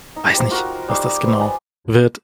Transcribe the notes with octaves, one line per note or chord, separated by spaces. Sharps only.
D#4
G4 A#4 C5
D#4 F4 F#4 A#4
G3 D#4 C6 D6
B4 C5
D5 G#5 A#5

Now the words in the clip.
weiß nicht, was das genau wird.